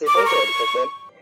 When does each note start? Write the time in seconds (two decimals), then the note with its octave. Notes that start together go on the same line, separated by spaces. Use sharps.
0.07 D6
0.16 A#4
0.26 C#6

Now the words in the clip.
evangélicas, né?